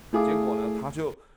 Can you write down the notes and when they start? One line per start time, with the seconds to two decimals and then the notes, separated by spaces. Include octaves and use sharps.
0.13 A3 E4 G#4 F5 D6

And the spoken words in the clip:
结果呢，他就，